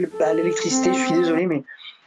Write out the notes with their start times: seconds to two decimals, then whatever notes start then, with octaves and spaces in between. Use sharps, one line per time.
0.13 A4
0.67 C4